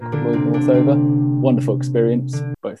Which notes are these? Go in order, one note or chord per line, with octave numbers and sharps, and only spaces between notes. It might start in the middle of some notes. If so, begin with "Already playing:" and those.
Already playing: A#2 A#3
D3 D4
C3 C4
D3 D4
C3 C4
D3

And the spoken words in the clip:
called Lloyd Northover. Wonderful experience, both